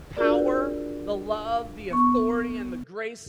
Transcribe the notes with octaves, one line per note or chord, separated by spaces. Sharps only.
D4 F4 F#4 G#4 A#4 D5
B3 C#6